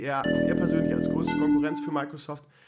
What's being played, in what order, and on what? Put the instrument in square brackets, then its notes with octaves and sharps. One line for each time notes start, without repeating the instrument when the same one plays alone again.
[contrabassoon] E1 [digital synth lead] D5
[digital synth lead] D4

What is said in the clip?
er, sieht er persönlich als größte Konkurrenz für Microsoft,